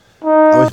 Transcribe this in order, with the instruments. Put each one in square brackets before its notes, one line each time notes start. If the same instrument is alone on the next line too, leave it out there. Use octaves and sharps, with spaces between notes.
[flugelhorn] D#4